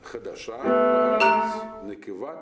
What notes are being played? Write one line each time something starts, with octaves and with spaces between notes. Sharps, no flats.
A3 B3 G4
G4 E5 A#5 F#6